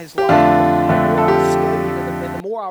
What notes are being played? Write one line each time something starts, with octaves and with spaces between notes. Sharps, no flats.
G4
F2 D3 A3 D4 F4
F2 D3 A3
A4
G4